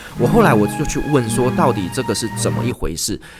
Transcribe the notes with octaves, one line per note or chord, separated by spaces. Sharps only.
C3 D#3 G#3 G#5
A#2 G3 G#5
A#5
A#2 G3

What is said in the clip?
我后来我就去问说，到底这个是怎么一回事？